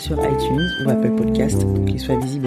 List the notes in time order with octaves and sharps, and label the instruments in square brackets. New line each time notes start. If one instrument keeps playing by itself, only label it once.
[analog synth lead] A4
G6
A3
G2
A4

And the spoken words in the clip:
sur iTunes ou Apple Podcast pour qu'il soit visible